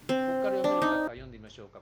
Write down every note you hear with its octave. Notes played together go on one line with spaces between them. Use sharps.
C4
D4
D#4